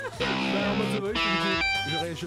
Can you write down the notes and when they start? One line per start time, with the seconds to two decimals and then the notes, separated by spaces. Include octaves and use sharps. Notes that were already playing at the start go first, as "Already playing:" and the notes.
0.21 C2
1.16 E3
1.61 G5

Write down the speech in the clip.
Bah en mode The Voice du coup je, je